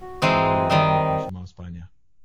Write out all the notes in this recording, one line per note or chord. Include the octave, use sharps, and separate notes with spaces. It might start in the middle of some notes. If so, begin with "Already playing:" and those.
Already playing: F#4
E3 G#3 C4 D#4
D#3 G3 C4 D#4